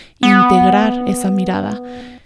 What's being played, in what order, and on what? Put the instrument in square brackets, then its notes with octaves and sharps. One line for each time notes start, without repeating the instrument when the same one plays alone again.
[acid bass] B3